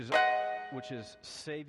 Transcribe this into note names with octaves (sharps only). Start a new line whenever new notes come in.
G#3 D#5 F#5